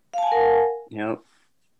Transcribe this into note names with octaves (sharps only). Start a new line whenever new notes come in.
A#4 F5 F#5 G#5 A5